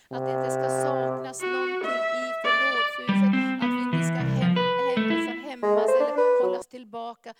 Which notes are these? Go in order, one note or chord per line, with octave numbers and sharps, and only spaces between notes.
C3
F#4
E5
D5
G3
C4
B3
E3
C2
F3
B4
A3
E4
G#3
A3
C5
D4
B4
F#3